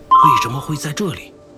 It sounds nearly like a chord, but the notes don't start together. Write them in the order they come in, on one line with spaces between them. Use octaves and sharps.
C6 E6 D6 B5